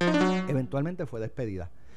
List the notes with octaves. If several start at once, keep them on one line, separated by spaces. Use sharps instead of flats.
F3
D#4
D4
F#3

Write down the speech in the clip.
Eventualmente fue despedida.